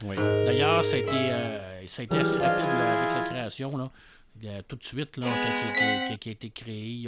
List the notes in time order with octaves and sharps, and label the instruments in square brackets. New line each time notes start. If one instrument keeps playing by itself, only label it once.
[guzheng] G#2 [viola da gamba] A#4
[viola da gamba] C#4 [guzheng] E5
[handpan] E3 F#3 G#4 [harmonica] G3 F6
[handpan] F3 F5 [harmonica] G#3 D4 [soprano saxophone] F4
[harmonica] G#3 E4 G#4
[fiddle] G#3 B3
[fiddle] C4 F#5 [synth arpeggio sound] B6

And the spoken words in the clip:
oui. D'ailleurs, ça, a été, euh, ça a été assez rapide là, avec sa création. Là. Euh, tout de suite, là, qui, qui- qui- qui- qui a été créé, il y